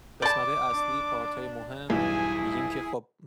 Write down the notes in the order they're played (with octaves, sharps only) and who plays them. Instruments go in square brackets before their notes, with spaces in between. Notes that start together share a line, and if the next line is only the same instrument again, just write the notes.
[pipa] D5 A5 [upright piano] B5 C6 G6 [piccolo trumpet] D6
[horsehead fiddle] D4
[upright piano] B1 E2 G2 [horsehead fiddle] E4 G#4 [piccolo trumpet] G#5
[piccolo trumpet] G#5